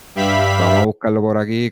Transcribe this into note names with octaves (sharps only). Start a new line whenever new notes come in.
G2 G4 E5 F5 B5 B6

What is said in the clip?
Vamos a buscarlo por aquí.